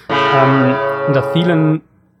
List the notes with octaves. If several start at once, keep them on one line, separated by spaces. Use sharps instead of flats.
A2 C#3